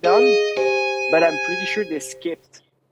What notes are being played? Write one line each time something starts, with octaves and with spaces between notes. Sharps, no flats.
G#4 D#5 F5
G4 C5 G#5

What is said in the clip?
done, but I'm pretty sure they skipped